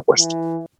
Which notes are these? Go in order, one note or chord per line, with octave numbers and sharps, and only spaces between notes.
E3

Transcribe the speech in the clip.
puesto.